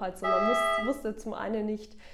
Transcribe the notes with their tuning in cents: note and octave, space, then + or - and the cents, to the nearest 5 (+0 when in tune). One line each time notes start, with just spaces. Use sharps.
G#4 -30 E5 +0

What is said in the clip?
Also man muss, wusste zum einen nicht,